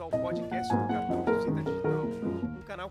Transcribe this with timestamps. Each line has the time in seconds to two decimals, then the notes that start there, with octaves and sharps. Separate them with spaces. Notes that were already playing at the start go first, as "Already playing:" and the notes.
0.13 C2 D#5
0.31 A#2 F3
0.51 A#1 F#5
0.70 G#2 F#3 A#3 G#5
0.89 F#1 F#5
1.08 F#2 F3 C4 D#4
1.27 F#1 A#4
1.47 F#2 D#3 G#3
1.66 F#2 A#4
1.84 D#3 F#3 A#4
2.03 F#1
2.22 F#2 F3 G#3
2.42 D#2